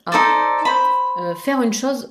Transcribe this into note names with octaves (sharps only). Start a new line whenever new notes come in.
D#4 A4 C5 D5
C5 B5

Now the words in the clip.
à euh, faire une chose